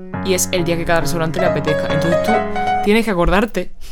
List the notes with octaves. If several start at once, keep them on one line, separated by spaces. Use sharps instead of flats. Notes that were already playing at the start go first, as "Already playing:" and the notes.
Already playing: F#3
F#2
C#3
C#3
E5
F#2 D#5
C#5
F#2 C#5
C#5
D#5
F#5
G#3 E5
F#5
F#5